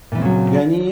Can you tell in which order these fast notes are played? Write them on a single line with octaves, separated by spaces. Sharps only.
A#2 E3 C4 C#3 F#3